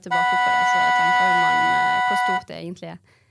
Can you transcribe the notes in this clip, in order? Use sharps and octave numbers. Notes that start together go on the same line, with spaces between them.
F#5 B5